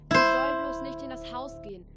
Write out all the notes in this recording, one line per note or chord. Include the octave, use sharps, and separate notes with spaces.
E4 C5